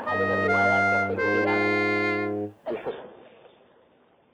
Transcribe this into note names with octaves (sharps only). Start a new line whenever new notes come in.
G2 D#5
F5
G#2 C5
F4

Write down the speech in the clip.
هذه الروايات يصل إلى الحسن.